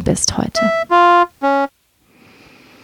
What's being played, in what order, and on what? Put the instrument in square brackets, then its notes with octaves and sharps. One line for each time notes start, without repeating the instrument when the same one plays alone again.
[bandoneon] E5
F4
C#4